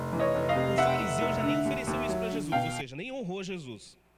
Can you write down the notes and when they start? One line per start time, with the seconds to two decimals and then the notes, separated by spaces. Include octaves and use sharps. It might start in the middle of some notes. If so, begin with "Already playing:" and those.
Already playing: F1
0.13 E3
0.20 C#5 D#5
0.35 F1
0.49 D#5 F5
0.55 C3
0.78 F1 E5 F#5
1.00 F1
1.21 F1
1.43 D3
1.65 D#2
1.87 D#2
2.09 F#3
2.31 D3
2.52 B2 F5 G5